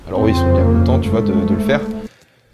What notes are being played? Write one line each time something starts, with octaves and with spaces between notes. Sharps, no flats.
F2 C#3 C4
A#3
G#2 A3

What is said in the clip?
Alors oui, ils sont bien contents, tu vois, de, de le faire.